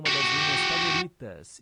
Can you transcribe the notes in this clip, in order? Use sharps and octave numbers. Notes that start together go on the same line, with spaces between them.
F#4 G4